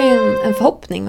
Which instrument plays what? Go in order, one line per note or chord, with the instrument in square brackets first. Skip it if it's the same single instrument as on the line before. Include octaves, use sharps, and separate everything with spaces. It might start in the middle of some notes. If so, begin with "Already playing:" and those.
Already playing: [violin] C5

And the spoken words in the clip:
en, en förhoppning